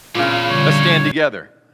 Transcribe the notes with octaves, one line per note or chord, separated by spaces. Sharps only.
E2 A#2 C#3
D3 G3 C#5